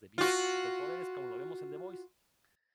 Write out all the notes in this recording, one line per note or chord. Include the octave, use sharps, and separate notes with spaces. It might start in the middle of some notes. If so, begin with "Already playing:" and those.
F4 F#4